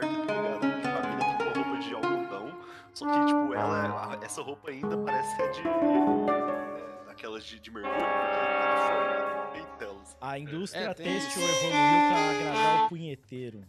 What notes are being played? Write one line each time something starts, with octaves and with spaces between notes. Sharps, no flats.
D#4
G#3
C#4
B3
G#3
G#5
A#4
C#4
F4
D4
G#2
G#3
A5
C5
E4
D4
F#4
G#3
D5
C#5
G#2 G3 C#4
C#4
C5
D4
G#4
A3